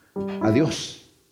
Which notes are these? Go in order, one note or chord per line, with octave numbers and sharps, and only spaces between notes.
G3
E4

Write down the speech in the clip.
a Dios